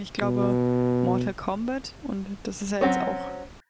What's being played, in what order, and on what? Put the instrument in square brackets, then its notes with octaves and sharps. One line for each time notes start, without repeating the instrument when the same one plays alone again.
[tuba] B2
[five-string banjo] F#3 C4 C#4